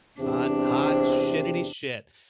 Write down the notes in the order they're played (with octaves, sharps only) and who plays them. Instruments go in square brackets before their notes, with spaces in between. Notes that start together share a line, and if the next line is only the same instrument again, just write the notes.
[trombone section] E2 C3 C4 [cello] D4